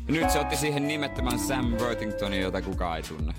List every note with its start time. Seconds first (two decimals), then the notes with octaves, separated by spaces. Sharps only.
0.21 C4 D#4 C#5 F#5 G#5
0.81 G2 E4 E5
1.28 D4
1.71 C5
2.17 D4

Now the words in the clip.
Nyt se otti siihen nimettömän Sam Worthingtonin, jota kukaan ei tunne.